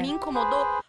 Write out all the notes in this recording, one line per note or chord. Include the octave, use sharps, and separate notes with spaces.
G4
G#4 B4 C5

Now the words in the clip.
me incomodou